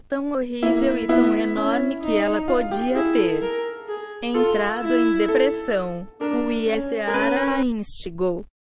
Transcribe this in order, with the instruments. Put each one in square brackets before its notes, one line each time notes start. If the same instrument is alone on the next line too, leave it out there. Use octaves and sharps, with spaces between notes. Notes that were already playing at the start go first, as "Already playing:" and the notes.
[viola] A#3 [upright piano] E4
[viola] B3 [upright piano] E4
[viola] C#4
D#4
[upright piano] F4
G4
[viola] E4 [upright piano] G#4
[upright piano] A4
[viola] A#4
G#4
[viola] F4 [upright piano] A4
[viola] E4
[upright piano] A4
[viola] D4 [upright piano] A#4
[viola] C#4
[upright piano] A#4
[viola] C#4 [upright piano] B4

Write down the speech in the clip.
tão horrível e tão enorme que ela podia ter entrado em depressão. O Iesara a instigou.